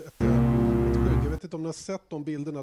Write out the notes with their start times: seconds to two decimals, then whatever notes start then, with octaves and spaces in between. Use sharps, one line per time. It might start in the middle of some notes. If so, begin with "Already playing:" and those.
0.20 C2 A#2